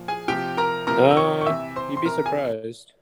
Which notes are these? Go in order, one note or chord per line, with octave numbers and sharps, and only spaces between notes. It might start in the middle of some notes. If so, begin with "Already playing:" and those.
Already playing: A#2 F3
G#4 G#5
C3 F3 G4 G5
A#4 A#5
C3 F3 A#4 A#5
E6
C#5 C#6
C#6
C3 E3 E5 E6
C5 C6
C6
C3 E3 A#4 A#5
G#4 G#5